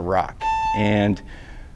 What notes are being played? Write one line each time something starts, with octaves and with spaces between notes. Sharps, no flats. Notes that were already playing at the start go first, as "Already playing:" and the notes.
A5